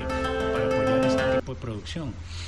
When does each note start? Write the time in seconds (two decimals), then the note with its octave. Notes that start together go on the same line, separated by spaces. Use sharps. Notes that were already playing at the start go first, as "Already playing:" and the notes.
Already playing: C3 A3
0.09 A4
0.24 C4
0.40 A3
0.55 C3
0.71 A4
0.87 C4
1.03 A3
1.18 C3